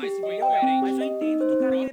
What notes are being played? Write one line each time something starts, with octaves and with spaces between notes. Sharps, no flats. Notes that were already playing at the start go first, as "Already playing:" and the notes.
G4
D#5
G5
C4
G4
D#5
D#4
C5
C4